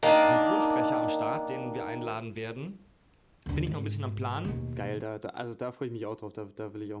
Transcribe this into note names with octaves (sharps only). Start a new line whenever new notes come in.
D#3 A#3 D4
D#2 D3
G#2
D#2 B2